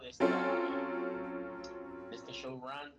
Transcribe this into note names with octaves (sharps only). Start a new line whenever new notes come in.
F#3 C4 C#4 F4 A4